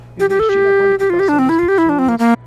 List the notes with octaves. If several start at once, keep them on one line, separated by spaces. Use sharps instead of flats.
G4
G4
A4
G4
G4
F4
G4
D4
C4
E4
F4
G4
E4
D4
C4
A#3
A#3